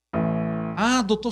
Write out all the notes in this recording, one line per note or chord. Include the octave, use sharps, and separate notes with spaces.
A1 A2 E3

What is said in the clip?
Ah, Dr.